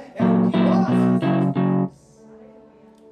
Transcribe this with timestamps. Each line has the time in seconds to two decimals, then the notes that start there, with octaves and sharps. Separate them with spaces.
0.20 A#2 F#3
0.54 A#2 F#3 E4
0.88 B2 F#3
1.22 C#3 F#3 E4
1.56 C#3 F#3